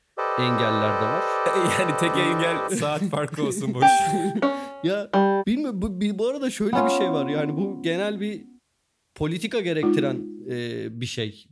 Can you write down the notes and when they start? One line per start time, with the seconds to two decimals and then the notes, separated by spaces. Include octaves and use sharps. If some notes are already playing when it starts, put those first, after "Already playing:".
0.18 G4 A4 B4 C5 D5 D#5
3.82 G4
4.42 C#4
5.13 G3
6.73 B3 C#4 F4
9.83 G#3 D#4 F4